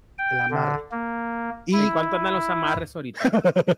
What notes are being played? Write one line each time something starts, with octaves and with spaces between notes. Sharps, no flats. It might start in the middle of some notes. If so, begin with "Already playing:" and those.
G5
D3
A#3
E4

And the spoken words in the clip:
el amarre. ¿En ¿Y cuánto andan los amarres ahorita?